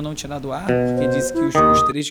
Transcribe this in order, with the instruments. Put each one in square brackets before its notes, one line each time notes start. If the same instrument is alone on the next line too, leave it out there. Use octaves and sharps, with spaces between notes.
[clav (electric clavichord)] B2
[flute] C5
E4
[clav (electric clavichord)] D#2 D#3 [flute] D#6